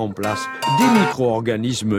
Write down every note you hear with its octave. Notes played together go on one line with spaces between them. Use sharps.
C4
A#5
C3 B3 G#4
D#3 C#4 F#4 A4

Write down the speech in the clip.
en place des micro-organismes